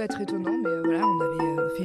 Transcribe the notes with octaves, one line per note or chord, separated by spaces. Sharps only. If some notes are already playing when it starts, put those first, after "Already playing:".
Already playing: C#5
C#4
E4
E4
B4
E4
E4 B5
B4
E4 A#5
B4